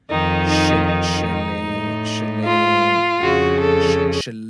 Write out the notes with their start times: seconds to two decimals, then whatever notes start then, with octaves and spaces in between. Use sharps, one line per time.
0.10 F2 D#3 D#4
0.48 D#4
0.87 D#4
1.65 A2
2.43 F4
3.20 F2 C#3 F#4
3.59 A4